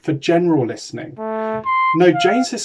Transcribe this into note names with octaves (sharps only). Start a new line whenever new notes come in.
A3
C6
F5